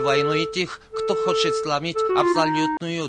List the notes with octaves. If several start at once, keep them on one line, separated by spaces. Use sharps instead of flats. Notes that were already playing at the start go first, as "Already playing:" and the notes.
Already playing: A4
A4
A4
F#4
F4
D#4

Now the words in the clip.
войны тех, кто хочет сломить абсолютную